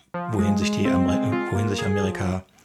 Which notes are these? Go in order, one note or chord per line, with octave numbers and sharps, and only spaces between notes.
F3
G#3
G#3
C4
G#3
F4
A#3
G#4
F3